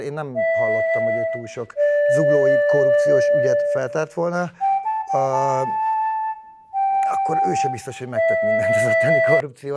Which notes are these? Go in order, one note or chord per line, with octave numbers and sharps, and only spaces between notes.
E5
D5
G5
A5
G5
A5
G5
E5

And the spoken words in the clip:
én nem hallottam, hogy ő túl sok zuglói korrupciós ügyet feltárt volna. Uh, akkor ő sem biztos, hogy megtett mindent az ottani korrupció